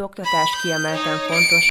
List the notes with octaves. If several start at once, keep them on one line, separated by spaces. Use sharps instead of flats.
B5
G6
D#4 C#5
C#7 D7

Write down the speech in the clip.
oktatás kiemelten fontos